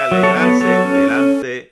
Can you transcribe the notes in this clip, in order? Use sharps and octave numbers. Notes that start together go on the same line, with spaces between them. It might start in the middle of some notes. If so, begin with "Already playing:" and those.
Already playing: E5
F#3
A4 C#5
B3
F#3 A4 C#5
C#4
C#4